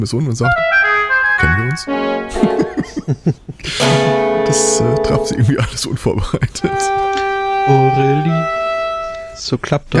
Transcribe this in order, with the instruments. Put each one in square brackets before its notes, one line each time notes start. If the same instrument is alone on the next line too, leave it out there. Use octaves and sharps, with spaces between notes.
[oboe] F5
E5
G5
G#4
C5
G#5
F#4
[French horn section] F#3 G#3 A#3 C#4
G#3 A3 C#4 F4 F#4 A#4
[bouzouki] C#3 G#3 A3 B3
[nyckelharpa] G4 G5
E5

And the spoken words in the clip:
bis unten und sagt, kennen wir uns? das äh, traf sie irgendwie alles unvorbereitet. Aurelie, so klappt das.